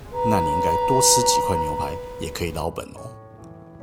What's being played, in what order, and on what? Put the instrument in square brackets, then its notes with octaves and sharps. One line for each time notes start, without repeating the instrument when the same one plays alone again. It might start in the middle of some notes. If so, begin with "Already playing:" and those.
[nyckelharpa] B4 [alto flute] A#5